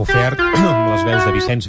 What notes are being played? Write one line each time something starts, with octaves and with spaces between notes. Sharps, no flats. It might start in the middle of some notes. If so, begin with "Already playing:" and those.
G4
F4
E4
F#4